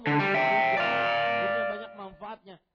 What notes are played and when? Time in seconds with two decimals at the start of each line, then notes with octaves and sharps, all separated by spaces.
0.07 D3
0.20 G3
0.34 E5 G5
0.77 D5 F5